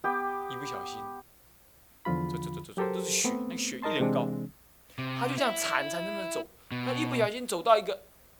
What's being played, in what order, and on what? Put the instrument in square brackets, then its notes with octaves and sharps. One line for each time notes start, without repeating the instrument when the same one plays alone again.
[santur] B3 G4 G5 D6
[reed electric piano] E2 D3 F3 F4 B5
F#3 G4 A4 A#4 C5
A3 B3 C4
D#4 A#4 D#5 A5 C6
C3 E3 G#3 C4 D4
[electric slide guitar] C3
E4
B2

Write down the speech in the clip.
一不小心，走走走走走，都是雪，那雪一人高，他就这样惨惨的么走，他一不小心走到一个